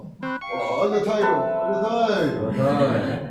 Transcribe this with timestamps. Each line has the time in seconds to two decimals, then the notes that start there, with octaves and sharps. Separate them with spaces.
0.23 C4 B5 C#6 F#6
0.41 F5 G5 C#6
0.90 E5 F#5
1.21 C4 A4 B4 E5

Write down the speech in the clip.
어, all the time, all the time. time.